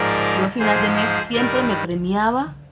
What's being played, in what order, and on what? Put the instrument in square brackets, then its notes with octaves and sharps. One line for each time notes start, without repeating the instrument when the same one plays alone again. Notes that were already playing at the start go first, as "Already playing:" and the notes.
Already playing: [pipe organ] G#2 F3 G#3 A#4 D5
G#2 F3 G#3 G#4 C5
G#4 C5
G2 D#3 G3 A#4 D5